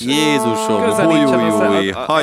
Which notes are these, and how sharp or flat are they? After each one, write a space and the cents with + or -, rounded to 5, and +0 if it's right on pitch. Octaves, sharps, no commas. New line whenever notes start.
A3 +0